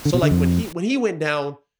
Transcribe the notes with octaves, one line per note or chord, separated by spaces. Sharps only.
D3
B2
D3
F2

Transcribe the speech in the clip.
So like when he when he went down,